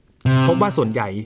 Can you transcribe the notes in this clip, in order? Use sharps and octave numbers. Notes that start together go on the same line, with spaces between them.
C3